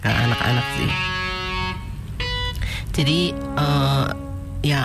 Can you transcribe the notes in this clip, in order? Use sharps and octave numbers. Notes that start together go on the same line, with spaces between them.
C#3
F#3
B4
C#2 C#4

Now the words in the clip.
ke anak-anak sih. Jadi eh, ya